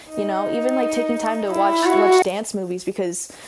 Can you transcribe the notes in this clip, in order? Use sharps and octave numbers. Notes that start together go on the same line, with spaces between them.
D#4
E4
F#4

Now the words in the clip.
you know even like taking time to watch watch dance movies because